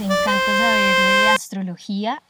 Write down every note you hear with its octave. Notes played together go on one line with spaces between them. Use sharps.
D5
C5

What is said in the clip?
encanta saber de astrología